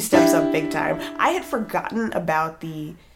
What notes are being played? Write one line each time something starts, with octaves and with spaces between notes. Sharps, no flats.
D4 E4 G4 E5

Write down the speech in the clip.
steps up big time. I had forgotten about the